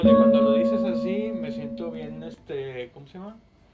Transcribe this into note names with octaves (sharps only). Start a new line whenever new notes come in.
A3 A#3 C#5 D5